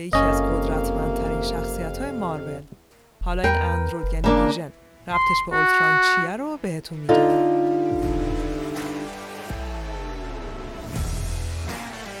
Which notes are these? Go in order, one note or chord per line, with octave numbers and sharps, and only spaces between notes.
F#1 F2 C3 A#3 C#4 D#5 F5
E1
E2 A#4 B4 G5
F#1
C#3 A#3 D4
C6
F#4
D3 D#4 F4